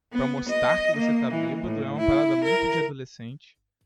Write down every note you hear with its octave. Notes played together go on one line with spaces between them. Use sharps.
B3
D#5
A#3
E3
A2
E4
A#4